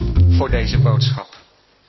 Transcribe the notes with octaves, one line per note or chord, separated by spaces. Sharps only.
A#1 F4
F2 C4
A1 F#3
A#2 C#3